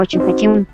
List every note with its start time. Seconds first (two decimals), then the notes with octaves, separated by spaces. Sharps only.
0.13 D#4
0.17 C4
0.20 C5
0.23 F#4